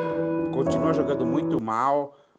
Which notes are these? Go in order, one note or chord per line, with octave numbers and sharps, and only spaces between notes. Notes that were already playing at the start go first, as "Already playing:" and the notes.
Already playing: E3 B4 D5
E3
E3
F#2 C#5 E5
E3
E3